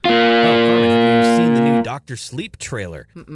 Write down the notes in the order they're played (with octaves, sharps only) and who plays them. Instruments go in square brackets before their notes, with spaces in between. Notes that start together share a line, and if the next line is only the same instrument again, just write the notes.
[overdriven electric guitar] A#3 F4